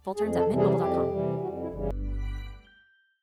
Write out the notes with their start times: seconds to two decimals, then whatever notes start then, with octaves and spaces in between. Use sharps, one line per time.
0.16 F2 G#4
0.37 A4
0.48 C3 E3 G3
0.58 G#4
0.78 F2 G4
1.10 C3 E3 G3
1.41 F2 F#4
1.62 E4
1.72 C#3 E3 G3